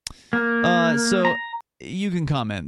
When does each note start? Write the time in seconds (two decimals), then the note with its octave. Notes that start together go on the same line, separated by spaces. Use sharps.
0.33 A#3
1.25 A#5